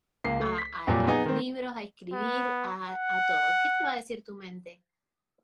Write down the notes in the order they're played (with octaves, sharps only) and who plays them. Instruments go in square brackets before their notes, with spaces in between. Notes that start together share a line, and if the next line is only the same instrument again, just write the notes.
[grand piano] C#2 A#3 C7
A3
B6
F2 A#2 F#3 G3
B3 D#4 G#4
D#3 C4
[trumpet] B3
F#5